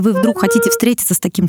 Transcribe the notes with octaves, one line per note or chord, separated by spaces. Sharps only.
C5
D5
F#4
A#4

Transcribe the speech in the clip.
вы вдруг хотите встретиться с таким